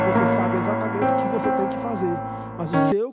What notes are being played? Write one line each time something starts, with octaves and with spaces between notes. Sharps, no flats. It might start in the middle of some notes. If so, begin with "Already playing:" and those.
Already playing: A1 A2
A#3
C4
C4
D#3 C#4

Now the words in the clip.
você sabe exatamente o que você tem que fazer, mas o seu